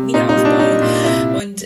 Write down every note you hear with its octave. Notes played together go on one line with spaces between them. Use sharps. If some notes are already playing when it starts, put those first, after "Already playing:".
Already playing: C3
A#2 D#4
D#4
G3
D4
G3 D#4
A#2
C3 E4